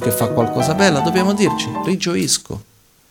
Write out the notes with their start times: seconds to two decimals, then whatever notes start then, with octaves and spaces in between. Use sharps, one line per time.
0.01 F#3 B4 D#5
0.20 B4 D#5
0.30 D#3
0.41 D#5 F#5
0.60 F#2 E5 G5
0.78 F#5 A5
0.88 A3
0.98 F#5 A5
1.17 A3 G5 B5
1.46 D#3 A5 C6
1.75 G3 A5 C6